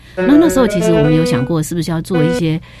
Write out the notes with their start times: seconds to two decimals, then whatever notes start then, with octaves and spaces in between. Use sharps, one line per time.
0.18 F#3
0.31 E3
0.43 F#3
0.55 F#3
0.67 G#3
0.80 A3
0.92 A3
1.04 B3
2.14 B3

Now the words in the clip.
那那时候其实我们有想过，是不是要做一些